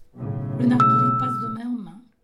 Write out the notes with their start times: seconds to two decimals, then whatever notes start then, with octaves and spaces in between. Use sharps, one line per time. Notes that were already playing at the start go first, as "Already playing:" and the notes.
0.15 B1 A2 C#3
0.80 E6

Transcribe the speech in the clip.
Le narguilé passe de main en main.